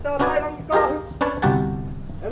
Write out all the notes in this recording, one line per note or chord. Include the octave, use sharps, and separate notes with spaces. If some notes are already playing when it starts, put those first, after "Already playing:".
C#4 D4 F#4 B4 D5 G#5
F4 G4 G#4 A#4 D#5
C#4 D4 B4 C#5 A5
G1 C2 F#4 G4 F#5 A5